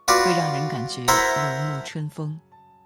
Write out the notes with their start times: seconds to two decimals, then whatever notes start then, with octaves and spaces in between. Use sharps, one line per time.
0.08 F4 F#4 B4 D5
1.08 E4 A#4 C5 E5 F#5 A#5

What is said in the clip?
会让人感觉如沐春风。